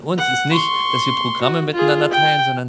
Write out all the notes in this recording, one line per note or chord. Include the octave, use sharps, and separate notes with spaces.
F#5
C6 C#6
F#4
F4 G#4
G5